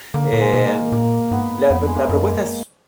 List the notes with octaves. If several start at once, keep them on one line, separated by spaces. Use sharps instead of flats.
D3 A#3
A#2
G#3
B2
A#3
A#2 A#3
G#2 B3
F2 B3
G#3
A#3
F#2
G#3